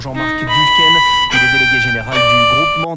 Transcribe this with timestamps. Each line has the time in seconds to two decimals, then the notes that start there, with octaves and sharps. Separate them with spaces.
0.15 D#4
0.48 B5
1.31 G5
2.12 D5